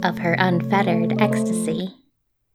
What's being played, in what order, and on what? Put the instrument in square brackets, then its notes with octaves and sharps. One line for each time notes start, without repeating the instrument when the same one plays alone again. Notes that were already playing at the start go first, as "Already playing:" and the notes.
Already playing: [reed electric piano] F3 A3 C#5
C3
C3
A3 C#5
A3
A3
C3
D#5
C#5
A3 C5
F3